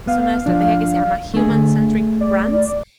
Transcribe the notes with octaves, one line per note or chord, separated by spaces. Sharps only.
B3 F5
F3 D4
D3 A3 G#4
D5